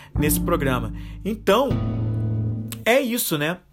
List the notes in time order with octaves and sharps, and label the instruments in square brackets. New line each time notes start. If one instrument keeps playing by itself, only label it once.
[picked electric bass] G#1 F3 D4
[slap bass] E1 A2 B3